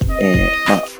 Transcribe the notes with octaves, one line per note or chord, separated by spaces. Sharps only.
D#5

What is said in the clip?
えー、まあ、